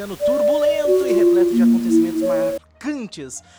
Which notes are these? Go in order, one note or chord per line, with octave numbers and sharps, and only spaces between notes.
D5
F#4
F4
A#3
E4
C#5